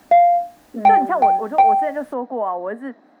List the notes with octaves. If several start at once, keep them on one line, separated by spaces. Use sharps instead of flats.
F5
G5
G5
G5